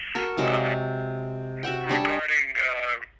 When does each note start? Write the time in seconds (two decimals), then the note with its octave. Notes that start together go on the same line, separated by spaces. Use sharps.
0.15 F#4 A4 A#4
0.37 C3 F#3 G#3 A4
1.63 F#4 E5 F#5 G5
1.89 G3 D4 G#4 A4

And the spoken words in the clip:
Uh, regarding uh,